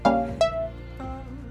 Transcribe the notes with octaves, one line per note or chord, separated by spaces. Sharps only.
C#3 G3 A#3 C#4 F5
E5